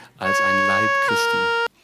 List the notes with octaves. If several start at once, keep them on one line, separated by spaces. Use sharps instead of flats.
C#5
A#4